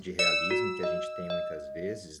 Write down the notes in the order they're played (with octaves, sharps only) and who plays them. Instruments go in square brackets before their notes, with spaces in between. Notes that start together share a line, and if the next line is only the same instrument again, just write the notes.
[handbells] D5 C#7 [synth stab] E6
[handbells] F#4
D#5
D#5